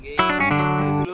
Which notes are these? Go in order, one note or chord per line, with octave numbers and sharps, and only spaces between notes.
F#3 E4
D4
G2 C#4
D3 D4
F#3
G2